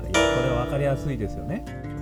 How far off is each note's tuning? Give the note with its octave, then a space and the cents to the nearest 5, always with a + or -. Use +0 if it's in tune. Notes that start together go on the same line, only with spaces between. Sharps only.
E3 +0 A#4 +10 D5 +0